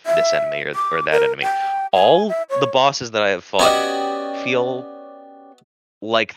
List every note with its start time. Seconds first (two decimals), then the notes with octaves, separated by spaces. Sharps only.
0.06 E5
0.75 D6
1.12 A#4
1.42 G5
1.94 G#5
2.29 E5
2.50 C#5
3.59 B3 C#4 F#4 G4 D5 D#5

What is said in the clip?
this enemy or, or that enemy all the bosses that i have fought feel like